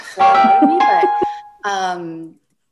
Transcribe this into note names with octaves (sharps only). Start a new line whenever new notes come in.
G4 A#4 C#5 F5
E5 G5
G#5 C6